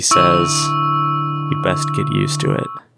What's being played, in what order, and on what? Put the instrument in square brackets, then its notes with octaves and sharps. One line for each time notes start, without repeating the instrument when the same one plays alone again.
[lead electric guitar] D3 E4 [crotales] C#6 E6